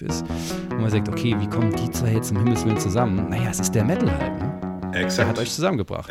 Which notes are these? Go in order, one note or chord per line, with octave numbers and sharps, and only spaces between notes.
E2 A#4
E2
F#3
B2
G#2
E3
G#2
E3
E4
E2 F#4
E2
B2
B2
F#4
E2 G#4
G#4
D#3 F#4
F#3 A#4
E2
F#3
F#2
F#2
D#3 B3
C#4
F#2 D#4
F#2
F#2
F#2
F#3 C#4
A#2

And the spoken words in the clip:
ist. Wo man sagt, okay, wie kommen die zwei jetzt um Himmels Willen zusammen? Naja, es ist der Metal halt, ne? Exakt. Er hat euch zusammengebracht.